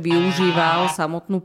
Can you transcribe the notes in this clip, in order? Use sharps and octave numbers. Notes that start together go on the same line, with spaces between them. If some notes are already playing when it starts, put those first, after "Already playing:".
C#3
D3
D#3
D3
D#3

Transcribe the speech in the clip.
využíval samotnú